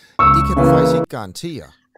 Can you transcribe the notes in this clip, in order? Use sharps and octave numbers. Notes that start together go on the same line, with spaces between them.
C#2 C#6 E6
C#3 E3 A#3